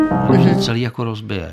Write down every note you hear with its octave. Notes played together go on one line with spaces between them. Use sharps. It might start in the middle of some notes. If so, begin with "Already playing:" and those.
Already playing: D#4
C2
C3
G3